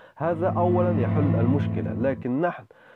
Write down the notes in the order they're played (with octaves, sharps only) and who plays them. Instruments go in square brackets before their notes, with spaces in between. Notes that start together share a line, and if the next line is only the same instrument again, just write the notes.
[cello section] F2 G#2 E3 A3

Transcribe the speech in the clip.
هذا أولا يحل المشكلة لكن نحن